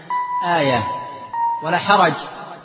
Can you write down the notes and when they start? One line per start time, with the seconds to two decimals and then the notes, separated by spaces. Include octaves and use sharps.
0.10 B5
1.33 A#5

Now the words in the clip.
آية ولا حرج.